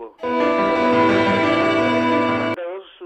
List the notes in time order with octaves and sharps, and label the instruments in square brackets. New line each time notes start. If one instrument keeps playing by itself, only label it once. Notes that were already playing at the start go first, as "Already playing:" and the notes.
[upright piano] B3 [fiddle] E4
[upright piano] D4
G3
B3
A2
G3
G3
D4
A2
B3
B3
D4
A2